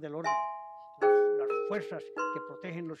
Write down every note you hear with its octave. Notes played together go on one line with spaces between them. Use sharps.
E5 G#5 C6
D#4 G#4 C5 G5
A#4
D#4 B4 C6